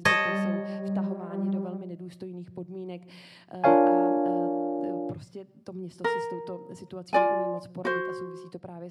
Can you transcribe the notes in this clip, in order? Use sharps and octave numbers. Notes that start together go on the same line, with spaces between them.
G3 C#5 D#5 A5
D4 F4 A#4 C#5 F5 G#5
A#4
F4 D5 G#5
F#4 C5